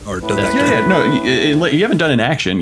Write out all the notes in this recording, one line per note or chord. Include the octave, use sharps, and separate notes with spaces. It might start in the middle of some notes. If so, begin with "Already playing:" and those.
A2 B4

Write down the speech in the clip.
Or does That's that? Yeah, count? yeah. No, you, you you haven't done an action.